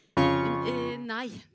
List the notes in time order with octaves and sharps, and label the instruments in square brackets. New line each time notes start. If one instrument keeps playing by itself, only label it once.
[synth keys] F2 F4 C#6 [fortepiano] C#3